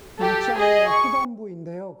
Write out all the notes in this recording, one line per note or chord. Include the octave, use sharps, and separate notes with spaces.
G4 A4
G#4 D#5
C#6